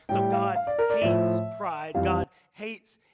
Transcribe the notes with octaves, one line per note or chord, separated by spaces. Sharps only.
A2 G3 G5
F5
F5
D5
A#4
D5
A2 F3 E5
F2 E3 G3 F5